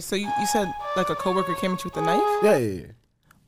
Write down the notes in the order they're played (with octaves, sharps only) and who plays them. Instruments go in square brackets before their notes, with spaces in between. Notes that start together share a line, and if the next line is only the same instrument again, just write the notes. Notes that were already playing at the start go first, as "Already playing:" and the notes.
[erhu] G#5
D5
C#5
G#4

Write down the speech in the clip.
So you, you said like a coworker came at you with a knife? Yeah, yeah, yeah.